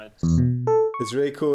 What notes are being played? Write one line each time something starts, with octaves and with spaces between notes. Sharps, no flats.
E2
B2
A4
C#6